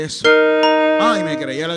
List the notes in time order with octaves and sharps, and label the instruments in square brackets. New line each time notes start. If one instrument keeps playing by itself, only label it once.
[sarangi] D#4 [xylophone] A#4 F6 C7
[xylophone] A#5